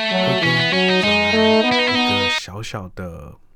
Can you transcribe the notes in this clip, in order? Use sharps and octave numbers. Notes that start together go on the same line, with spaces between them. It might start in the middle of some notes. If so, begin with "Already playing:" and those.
Already playing: A3
F#3
E3 C#4
B3
F#3 C#4
D#4
G#3 D#4
A3
B3
E4
D#4
E4
B3 D#4